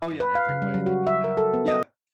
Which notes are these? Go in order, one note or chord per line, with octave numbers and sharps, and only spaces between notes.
B4
F5
C#3
G3
F#3
F#4
E5
A#4
A4
B3
D#5